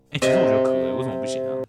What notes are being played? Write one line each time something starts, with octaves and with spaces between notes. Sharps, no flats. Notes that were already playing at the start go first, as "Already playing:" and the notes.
C3 D#5 E5